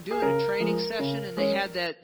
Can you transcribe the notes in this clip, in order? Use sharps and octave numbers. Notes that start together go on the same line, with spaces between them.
G#4
C#3 A#4
F3 G#3
C#3
G#3 C#4